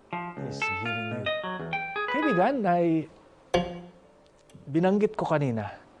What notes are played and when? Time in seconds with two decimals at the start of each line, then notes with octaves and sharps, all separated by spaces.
0.13 F3
0.37 C#2
0.62 A4
0.86 F4
1.11 B2
1.26 D#5
1.44 F#3
1.60 E2
1.73 G5
1.96 G#4
2.08 B4
2.23 G#4
3.54 F3